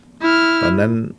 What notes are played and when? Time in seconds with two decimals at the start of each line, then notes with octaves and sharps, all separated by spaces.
0.22 E4 F6